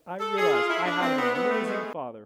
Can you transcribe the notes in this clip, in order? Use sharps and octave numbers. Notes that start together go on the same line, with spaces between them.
A4
G#4
F4
E4
D4
C4
B3
B3
A3
G#3